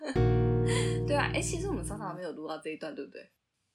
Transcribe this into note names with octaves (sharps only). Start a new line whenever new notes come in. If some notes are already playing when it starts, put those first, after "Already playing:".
A#1 D#3 A#3 F#4